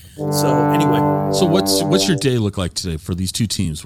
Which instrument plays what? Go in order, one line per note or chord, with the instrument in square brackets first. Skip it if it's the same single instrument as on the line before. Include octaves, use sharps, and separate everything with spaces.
[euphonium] G2 [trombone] D3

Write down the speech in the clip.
So anyway, So what's what's your day look like today for these two teams?